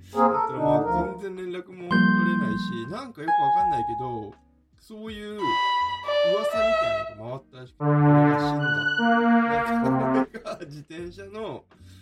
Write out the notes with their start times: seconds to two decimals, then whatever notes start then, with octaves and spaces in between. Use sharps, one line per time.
0.15 A#3 C4 G#4 A#4
0.31 A4 A#4
0.54 D3 D4 D#4
0.83 D2 F3 A#4
1.91 F3 G3 A#3 C6 G6
3.28 G#5
5.41 B5
6.05 D5
6.51 E5
7.80 D3
8.58 F#6
8.98 A#3
9.82 C3